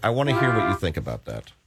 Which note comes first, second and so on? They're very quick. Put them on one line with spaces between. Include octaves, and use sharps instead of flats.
E4 G4 F4